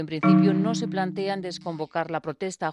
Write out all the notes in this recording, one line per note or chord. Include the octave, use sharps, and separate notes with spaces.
D#3 F#3 D#4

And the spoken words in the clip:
en principio no se plantean desconvocar la protesta.